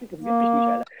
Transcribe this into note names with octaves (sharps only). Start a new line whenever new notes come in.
A#3